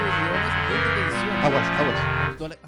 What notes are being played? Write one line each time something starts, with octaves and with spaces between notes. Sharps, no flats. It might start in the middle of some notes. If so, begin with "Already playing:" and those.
Already playing: G2 D#3 F#3
F2 D3 F#3 D#5
F#2 C#3 E3 A#4
A#2 G3 B3
A#2 F3 A3 C#4 A4
F2 C3 D#3 D5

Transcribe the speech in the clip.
de guiones y entretención. Aguas, aguas, Cuando toda la-